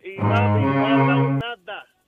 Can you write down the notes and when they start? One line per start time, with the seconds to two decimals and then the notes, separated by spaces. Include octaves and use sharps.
0.18 G#2
0.61 C#3